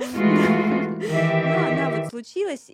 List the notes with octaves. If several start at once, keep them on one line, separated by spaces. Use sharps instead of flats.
E3 G#3 A3 F4 F#4
D#3 E3 G4 E5